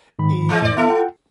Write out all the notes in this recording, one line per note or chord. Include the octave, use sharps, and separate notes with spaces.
G#2 D#3 B5
E3 G#3 C4
F2 A2 C4 D5
B3 E4 A4 E5
F4 F#5 G5